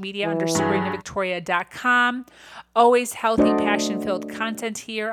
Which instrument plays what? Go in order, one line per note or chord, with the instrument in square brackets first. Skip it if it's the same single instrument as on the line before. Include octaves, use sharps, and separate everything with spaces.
[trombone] E3
[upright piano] G2 F#3 G#4
[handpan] A3 D4 F#4 C5 D5 D#5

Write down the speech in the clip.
media under sabrinavictoria.com. Always healthy, passion filled content here.